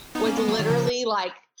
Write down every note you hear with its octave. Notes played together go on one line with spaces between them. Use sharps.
B3 D#4
A#3 C#4
G#3 B3
F#3 A#3
D#3 F#3
C#3 F3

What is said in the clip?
was literally like